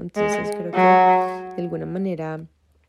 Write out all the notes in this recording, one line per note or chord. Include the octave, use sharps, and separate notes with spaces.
G#3
F#3